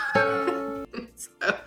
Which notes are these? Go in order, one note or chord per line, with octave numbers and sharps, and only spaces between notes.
C#4 A4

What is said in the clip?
so